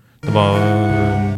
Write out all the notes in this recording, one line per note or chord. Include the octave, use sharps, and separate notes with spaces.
D3 E3 A#4
E4 F#5
C#2 C3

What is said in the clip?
Det var